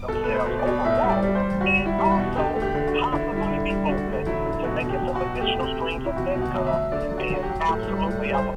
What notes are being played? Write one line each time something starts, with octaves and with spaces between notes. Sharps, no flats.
B2 A4
A3 B4
C5
B2
D5
B2
A2 E5
G3
D5
G3
C5
G3
G3 F#4
G3
E4
G3
F#4
B2
D3 G4
A3
G4
D3
F#4
D3
D3 E4
G3
E4
D3
G3
D3 F#4
A3
F#3 E4
D3
B2 F#4
B2
G4
F#3
F#4
B2
A3 G4
C3
C3
C3
E4
B2 F#4
B2
F#4
F#3
E5
F#3
D3 D5
F#3
F#4
F#3 F#4
G4
F#3
A2 A4
G3
A2
G3
C5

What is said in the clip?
themselves overall, and also possibly be open to making some additional streams of income, then absolutely I would